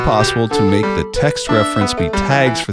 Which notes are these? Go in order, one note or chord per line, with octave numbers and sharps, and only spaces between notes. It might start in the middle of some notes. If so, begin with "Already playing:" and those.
Already playing: B2
G4
D3 A4
G3
B4
D4 E5
B3
A3
G3
E3
E3